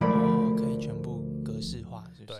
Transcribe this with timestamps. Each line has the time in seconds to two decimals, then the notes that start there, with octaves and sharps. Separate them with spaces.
0.01 D2 F3 A3 A#4 D5 B5